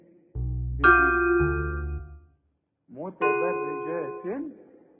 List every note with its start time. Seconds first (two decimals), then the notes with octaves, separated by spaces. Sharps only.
0.35 B1
0.84 F4 F#4 D6 F6 G6 D#7
1.40 D2
3.21 F4 G#4 F#5 C6 F#6 D#7